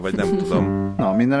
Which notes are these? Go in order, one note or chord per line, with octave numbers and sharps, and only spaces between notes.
G4
G2
E5